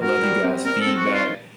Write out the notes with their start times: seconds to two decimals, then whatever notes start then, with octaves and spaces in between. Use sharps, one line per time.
0.01 F#4 A#4
0.22 G3
0.43 C4
0.65 C4 A#4
0.81 A4
0.86 C4
0.97 F#4
1.07 D#4
1.13 F4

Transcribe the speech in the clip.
I love you guys' feedback.